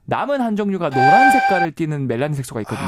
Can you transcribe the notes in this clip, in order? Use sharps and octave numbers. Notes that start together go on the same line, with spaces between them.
G5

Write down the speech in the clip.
남은 한 종류가 노란 색깔을 띠는 멜라닌 색소가 있거든요.